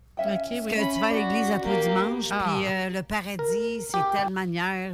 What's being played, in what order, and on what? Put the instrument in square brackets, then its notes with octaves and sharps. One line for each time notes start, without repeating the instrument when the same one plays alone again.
[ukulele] C#4 E5 G5
[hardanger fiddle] C#4 B5
[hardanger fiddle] F#4 [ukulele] D5
[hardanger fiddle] A#3 G4
[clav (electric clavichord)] A#4
G4